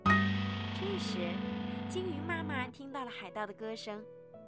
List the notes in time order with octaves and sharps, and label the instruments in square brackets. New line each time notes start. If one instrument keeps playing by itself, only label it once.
[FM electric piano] G2 G3 [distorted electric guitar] A3 B3 [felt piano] D#6 A#6